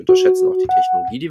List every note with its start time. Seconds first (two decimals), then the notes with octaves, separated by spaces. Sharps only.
0.09 F#4
0.69 F#5